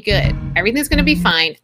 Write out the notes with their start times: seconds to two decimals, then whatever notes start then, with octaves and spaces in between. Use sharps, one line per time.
0.10 C#3
0.24 D#3
0.93 F3